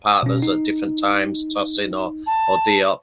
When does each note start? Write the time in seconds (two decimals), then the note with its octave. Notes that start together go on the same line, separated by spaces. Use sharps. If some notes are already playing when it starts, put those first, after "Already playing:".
0.23 B2 C#4
0.42 D#4
2.27 A5